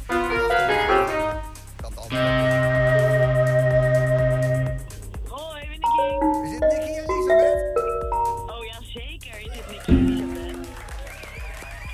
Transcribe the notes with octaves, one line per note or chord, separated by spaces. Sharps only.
B3 F4
A#4
F#3 B4 F5
D3 G3 D#4 G#4
G3 A3 C4 C#4 F4 G4
D#4
C3 D#5
A#5
C#5
D#4
D#5
F#4
E5
D5
A#4
A#5
C4 F4